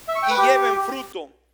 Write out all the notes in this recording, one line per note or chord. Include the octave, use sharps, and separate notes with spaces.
E5
C#6
G5
B4
G4